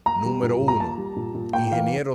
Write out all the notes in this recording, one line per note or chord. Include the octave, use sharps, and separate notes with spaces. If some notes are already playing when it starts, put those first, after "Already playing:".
A#3 A#5
G3
A#2
A#2
A#5
A#3 A5
G3
A#2
A#2
A#3 G5
E3 F5